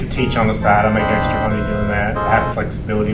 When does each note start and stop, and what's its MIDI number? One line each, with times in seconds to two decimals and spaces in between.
0.17 0.47 68
0.17 0.47 70
0.62 0.97 72
0.62 0.97 81
0.98 1.46 60
0.98 1.46 62
0.98 1.46 72
0.98 1.46 75
0.98 1.46 83
1.49 2.01 71
1.49 2.01 72
1.49 2.01 76
2.15 2.51 61
2.15 2.51 65
2.15 2.51 68
2.15 2.51 69
2.15 2.51 72
2.15 2.51 75